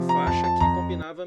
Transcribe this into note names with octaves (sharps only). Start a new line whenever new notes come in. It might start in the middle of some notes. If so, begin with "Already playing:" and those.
Already playing: C3 F3
A#5
F2 A5
A5
F2 A#5